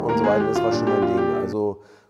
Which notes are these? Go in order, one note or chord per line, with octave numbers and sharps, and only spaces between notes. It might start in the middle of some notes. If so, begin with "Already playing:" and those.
Already playing: D#2 D#3 G3
A#3 A#4
G#3 G#4
G4
F4
A#2 G3 D4
G4
F4
G4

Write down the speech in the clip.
und so weiter, das war schon mein Ding. Also